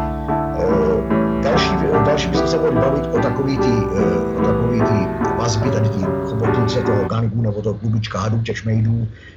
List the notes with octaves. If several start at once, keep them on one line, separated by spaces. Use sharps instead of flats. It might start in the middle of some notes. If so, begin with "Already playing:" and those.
Already playing: D3 A3 E4
D3 A3 E4
A2 E3 G3 C#4
A2 E3 G3 C#4
F#2 D3 A3 D4 G4
F#2 D3 A3 D4 G4
E3 B3 E4 G4
E3 B3 E4 G4
B2 G3 D4 G4
B2 G3 D4 G4
A2 E3 G3 B3
A2 E3 G3 B3
E2 B2 A3 E4 G4
E2 B2 A3 E4 G4
F#2 C#3 G3
F#2 C#3 G3
E2 B2 G3 D4
B2 G3 D4